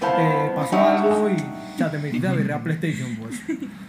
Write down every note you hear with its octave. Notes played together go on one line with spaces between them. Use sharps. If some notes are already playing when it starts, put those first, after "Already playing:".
F2 B3 E4 C5 F5 A5
A3 D4 D#4 G4 E5 F#5